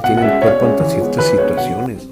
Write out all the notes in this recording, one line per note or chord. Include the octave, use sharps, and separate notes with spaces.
B2 F#5
F#5
G#3 C#4 E5
B2 C#5
G#3 C#4
E3
G#3 B3
E3 B4
G#3 B3 C#5
B2 F#5